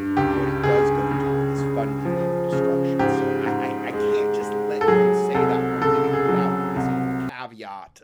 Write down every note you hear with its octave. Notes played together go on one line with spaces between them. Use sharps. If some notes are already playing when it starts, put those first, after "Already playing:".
Already playing: G2
C#2 G4
C#2 G#4
C#3
C#3
F3
C#3
G#2 G4
G#2
G#3
G#3
A4
F#3 G#4
C2 A4
C#3 A4
G#4
F#3
C2